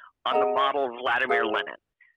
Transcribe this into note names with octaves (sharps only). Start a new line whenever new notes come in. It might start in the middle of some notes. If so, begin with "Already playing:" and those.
G#4 D#5 F#5 A#5
G#4 C5 F5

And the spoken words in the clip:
on the model of Vladimir Lenin